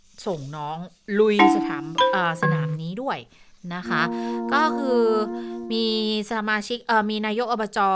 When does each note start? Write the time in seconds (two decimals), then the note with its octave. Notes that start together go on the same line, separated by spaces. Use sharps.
1.39 D4 E4 F#5 A5
1.98 C5 B5
2.43 D#3
3.83 A#3 F4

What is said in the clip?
ส่งน้องลุยสถามอ่าสนามนี้ด้วยนะคะก็คือมีสมาชิกเอ่อมีนายกอบจ